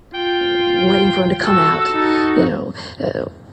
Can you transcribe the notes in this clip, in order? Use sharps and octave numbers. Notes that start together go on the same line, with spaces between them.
F4 G5
F#4 A4 E6
D#4 F#4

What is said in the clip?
waiting for him to come out. You know, uh,